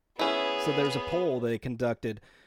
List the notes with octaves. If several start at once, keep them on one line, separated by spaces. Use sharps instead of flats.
B3 C#4 E4 G#4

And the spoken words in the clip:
So there's a poll they conducted